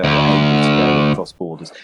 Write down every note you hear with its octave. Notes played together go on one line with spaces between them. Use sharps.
D2